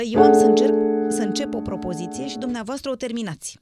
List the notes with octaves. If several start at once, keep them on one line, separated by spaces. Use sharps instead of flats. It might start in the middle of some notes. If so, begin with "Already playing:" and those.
A3 D4 G#4 A4 F#5